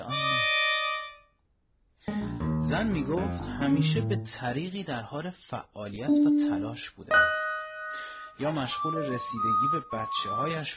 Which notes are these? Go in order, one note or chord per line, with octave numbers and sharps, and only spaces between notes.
D5 D#5
G#3
A#1
D#2
G1
C2
F2
G1
C#4
D#3
A2
D4
D#5 F#6
G#5
D6
D5
C#6
D#6
C#6
D6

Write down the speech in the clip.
آن نیست. زن می گفت همیشه به طریقی در حال فعالیت و تلاش بوده است. یا مشغول رسیدگی به بچه هایش